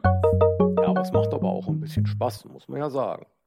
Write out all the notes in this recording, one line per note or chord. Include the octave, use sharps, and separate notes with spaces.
F#2 C#5 F#5
A#4 D#5
F#2
A#4 D#5
F#3 G#4 C#5
A#4 D#5
F#3
C#5 F#5
G#2 A#4 D#5
F#3
D#3
G#2